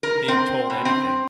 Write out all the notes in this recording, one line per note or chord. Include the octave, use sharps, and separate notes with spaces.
A#4
C4
B2
C4